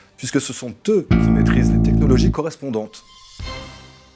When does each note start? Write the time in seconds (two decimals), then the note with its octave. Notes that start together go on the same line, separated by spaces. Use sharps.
1.11 A1 A#2